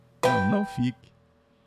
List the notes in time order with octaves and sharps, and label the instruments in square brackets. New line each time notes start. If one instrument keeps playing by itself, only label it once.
[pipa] B4 G5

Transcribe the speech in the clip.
Não, não fique.